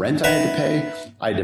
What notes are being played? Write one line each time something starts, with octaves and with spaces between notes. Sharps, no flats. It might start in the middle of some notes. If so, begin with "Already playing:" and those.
B4 E5 F#5 A#5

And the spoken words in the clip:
rent I had to pay. I had to